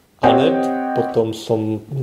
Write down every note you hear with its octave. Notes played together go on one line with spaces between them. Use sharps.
C4 G4 C#5 D#5 F#5 G5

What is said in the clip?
Anet, potom som